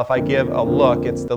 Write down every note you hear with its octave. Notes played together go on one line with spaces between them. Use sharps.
F2 D3 F3 A#3
F2 D3 F3 A#3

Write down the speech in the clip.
if I give a look, it's the